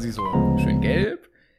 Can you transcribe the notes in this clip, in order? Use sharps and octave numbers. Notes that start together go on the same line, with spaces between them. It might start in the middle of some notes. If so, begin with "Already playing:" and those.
C6
B5
D2 C#3 F3 G#3 B3 A#5